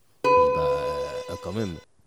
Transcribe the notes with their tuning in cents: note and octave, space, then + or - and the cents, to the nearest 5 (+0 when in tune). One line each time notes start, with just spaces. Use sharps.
B4 +30